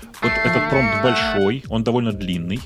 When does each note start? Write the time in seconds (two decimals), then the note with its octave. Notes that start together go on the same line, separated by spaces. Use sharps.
0.23 A3 C7
0.74 C#7
1.03 F#5